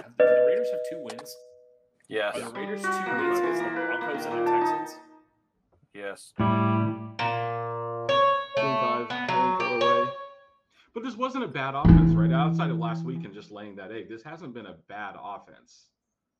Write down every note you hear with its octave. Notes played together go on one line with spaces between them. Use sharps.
B4 D5 D#5
G3
F#4
A#3
F4
E3
A#3
B4
A#3
D#3
A#2
A5
D#4
A2 G3 E4
A#2
C#5
A3
B3
F#3
G4
C#5
E3 E4